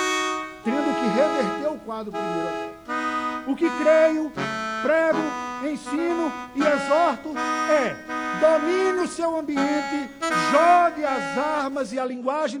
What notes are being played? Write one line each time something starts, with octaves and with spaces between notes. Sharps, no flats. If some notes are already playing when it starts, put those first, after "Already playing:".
Already playing: D#4 F#4
E4 G#4
E4 G#4
B3 D#4
B3
C#3 F#3 A3
E3 G#3 B3
B3
C#4
B3
F#3 A3 C#4
B3 D#4
B3 D#4
F#3 A3 C#4
E4
B3 D#4
C#4